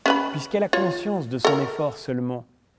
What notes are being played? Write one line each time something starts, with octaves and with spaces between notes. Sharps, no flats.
C#4 B4 B5
F4 C#5
A4 A#4